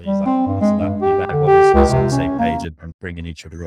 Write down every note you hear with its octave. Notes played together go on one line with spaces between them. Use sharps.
G3
C4
G2
G#3
G2
G4
D3
G4
C#2
C3
C#4
A#3